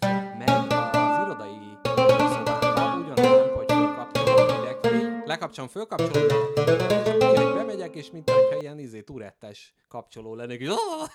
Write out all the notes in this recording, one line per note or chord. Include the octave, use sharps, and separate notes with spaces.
G3
C#4
D4
D4
C#4
C4
C#4
D4
C#4
D4
D4
C#4
B3
C4
D4
C#4
C4
D4
C#4
A#3
E3
D3
C#3
D3
E3
F#3
G#3
A3
C4
C#4
C4